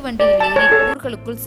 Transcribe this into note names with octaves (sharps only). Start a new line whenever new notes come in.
D5
A5
C#5
A4